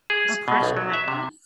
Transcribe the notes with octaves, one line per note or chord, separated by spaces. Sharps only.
G#4
B2
B1
F#3
E5
C3